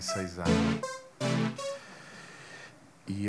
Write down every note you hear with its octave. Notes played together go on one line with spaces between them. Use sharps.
E5
E2 C#3 F3 A3 B4
C5
C3 E3 A3 D5
C#5